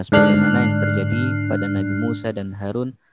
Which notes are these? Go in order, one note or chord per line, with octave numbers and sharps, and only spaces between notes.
G#2 D3 D4 F6 F#6 C7